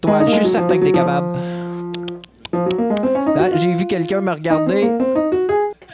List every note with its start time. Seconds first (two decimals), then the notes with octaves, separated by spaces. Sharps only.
0.07 G#3
0.20 D#4
0.27 A#3
0.32 G#3
0.44 F#3
0.57 F3
0.69 F#3
0.82 F#3
0.94 F3
1.06 F3
2.53 F3
2.66 F#3
2.78 A#3
2.90 G#3
3.03 C4
3.15 C#4
3.26 D#4
3.39 F#4
3.52 F4
4.50 D#4
4.66 C4
4.82 A#3
5.00 C4
5.15 D#4
5.32 F#4
5.49 G#4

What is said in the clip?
toile? Je suis certain que tu es capable. Là, J'ai vu quelqu'un me regarder.